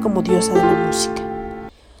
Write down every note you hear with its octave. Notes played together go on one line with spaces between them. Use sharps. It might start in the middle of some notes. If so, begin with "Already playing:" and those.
Already playing: A2 C#4
A4
G4
F4
G4